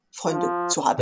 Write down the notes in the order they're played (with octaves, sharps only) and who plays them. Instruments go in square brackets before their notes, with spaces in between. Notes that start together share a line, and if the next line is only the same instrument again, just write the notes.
[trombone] F3